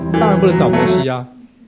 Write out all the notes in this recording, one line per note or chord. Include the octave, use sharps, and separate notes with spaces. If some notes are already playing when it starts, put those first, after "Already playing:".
Already playing: E2 C3 G3 C4 E4
E3
F#3
F#3 A3